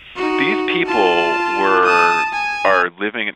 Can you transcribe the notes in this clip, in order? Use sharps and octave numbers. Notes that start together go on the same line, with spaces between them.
D#4 F#4
F4 A5
A5 D#6
G#5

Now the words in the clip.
these people were are living.